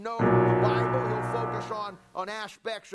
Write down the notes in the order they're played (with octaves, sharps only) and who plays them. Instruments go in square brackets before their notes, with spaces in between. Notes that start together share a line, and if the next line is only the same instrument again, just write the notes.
[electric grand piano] B1 A#2 F#3